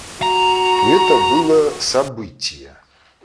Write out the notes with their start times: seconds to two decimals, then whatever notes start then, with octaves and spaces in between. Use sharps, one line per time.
0.22 F#4 A#5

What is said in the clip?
то это было событие.